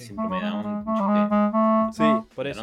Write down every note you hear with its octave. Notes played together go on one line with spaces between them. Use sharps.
A3
F#3
G#3
G#3
G#3
A3
G3
G#3
G#3
A3
A3